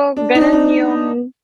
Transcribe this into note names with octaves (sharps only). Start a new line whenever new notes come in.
D4
D#4
D4
D#4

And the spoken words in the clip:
ganun yung